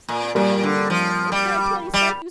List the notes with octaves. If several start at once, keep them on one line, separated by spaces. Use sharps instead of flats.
A#2
A#2 G3 A#3
D3
F3
G3
G3